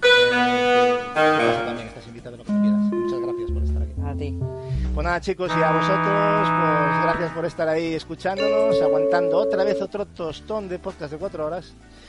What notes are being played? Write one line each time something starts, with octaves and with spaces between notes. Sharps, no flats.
B4
B3
D#3
A#2
G#3
F4
D2
F2
C3
B1
E3 D#4
C#4 A4 C#5